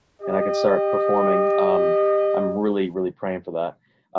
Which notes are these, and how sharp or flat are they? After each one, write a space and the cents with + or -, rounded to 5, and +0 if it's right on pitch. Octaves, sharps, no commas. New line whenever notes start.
G4 +15 D#5 -25